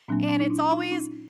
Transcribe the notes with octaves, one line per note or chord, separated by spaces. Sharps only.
A#2 F#3 A#3 C4 D4
D4
D#4
D4 E4
D#4 F4
C#4 D#4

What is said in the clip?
And it's always,